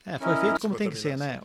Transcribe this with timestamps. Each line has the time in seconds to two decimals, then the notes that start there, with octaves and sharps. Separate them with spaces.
0.20 C#4 E4 A#4 D#5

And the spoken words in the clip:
É, foi feito como tem que ser, né?